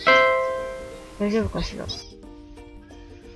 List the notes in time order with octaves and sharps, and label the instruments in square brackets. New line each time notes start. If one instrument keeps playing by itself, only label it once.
[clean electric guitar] C5 E5